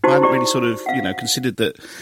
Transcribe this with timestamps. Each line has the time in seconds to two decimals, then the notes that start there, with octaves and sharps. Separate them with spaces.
0.04 D#4 E4 F#4 G4 C5 A5
0.23 E4 G4 D5
0.86 F5 F#5